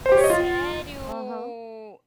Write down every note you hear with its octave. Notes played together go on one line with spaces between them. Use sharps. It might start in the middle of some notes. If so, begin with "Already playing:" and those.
C5
G4
C#5
D#5
F4